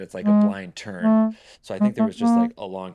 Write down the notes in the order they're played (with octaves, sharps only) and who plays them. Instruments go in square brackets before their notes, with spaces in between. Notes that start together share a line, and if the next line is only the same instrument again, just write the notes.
[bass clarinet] G#3
A3
G#3
A3
A#3